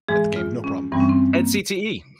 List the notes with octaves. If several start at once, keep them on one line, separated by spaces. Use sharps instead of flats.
G#2 E3 G#3 G#4
F4
C#4
G2 E3 G3 C4
C#4
C4
A#3